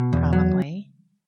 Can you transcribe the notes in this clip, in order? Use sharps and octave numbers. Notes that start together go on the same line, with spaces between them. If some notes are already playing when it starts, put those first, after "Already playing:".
Already playing: B2
E2
F#3